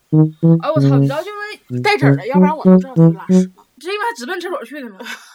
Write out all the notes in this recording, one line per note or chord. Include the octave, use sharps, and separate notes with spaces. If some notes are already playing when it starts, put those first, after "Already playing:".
D#3
E3
C#3
B2
C#3
F#3
F#3
E3
F#3